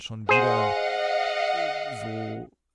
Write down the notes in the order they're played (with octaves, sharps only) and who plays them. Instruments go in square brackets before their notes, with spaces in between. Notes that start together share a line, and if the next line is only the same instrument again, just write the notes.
[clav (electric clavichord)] G#4 C5 [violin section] D#5 F5 F#5